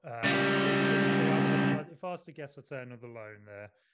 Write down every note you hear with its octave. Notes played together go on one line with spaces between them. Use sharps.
C#2 G3